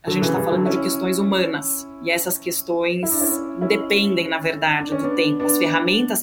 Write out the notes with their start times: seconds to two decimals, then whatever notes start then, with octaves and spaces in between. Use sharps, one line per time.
0.07 D3 F#3
0.21 C#3 E3
0.36 E3 G3
0.50 D3 F#3
0.66 C#4 E4
3.03 E4
3.11 D4
3.21 C#4 E4
3.61 C#4 E4
4.81 D4
4.92 C#4
5.04 B3 D4
5.40 B3 D4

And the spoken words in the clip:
a gente está falando de questões humanas. E essas questões independem, na verdade, do tempo. As ferramentas